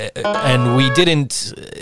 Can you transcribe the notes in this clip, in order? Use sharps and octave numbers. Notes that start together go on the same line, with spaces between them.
G#3
A3 C#5